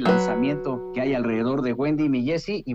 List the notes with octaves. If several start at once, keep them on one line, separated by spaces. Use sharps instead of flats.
F#3 B4